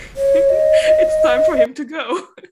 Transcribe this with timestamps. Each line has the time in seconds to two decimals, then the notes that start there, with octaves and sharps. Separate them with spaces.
0.17 C#5
0.49 D#5